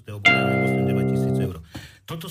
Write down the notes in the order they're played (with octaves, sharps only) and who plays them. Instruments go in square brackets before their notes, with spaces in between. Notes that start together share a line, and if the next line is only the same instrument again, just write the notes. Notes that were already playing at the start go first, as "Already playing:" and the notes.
[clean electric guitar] C2 D#3 F5